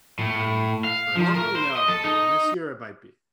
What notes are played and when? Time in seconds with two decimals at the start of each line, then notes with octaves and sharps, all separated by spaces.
0.19 A2
0.84 F5
1.15 F3
1.35 A#4
1.55 C5
1.77 D#5
1.88 A4
2.04 D#4